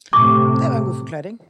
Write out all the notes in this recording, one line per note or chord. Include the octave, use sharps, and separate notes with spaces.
A2 C3 C#6 D6